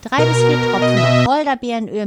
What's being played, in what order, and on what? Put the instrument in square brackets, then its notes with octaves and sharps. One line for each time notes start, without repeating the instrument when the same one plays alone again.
[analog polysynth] B2 A#4
B2
B2 D#5
E5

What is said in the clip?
drei bis vier Tropfen Wacholderbeerenöl